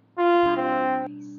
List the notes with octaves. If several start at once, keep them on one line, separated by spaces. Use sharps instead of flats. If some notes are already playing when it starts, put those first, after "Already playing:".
F4
C4